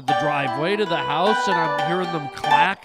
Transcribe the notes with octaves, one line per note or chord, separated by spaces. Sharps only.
D5 G5
E4
B4
B4 G5
A5
D5
G5
G4 G5
D5 G5
A5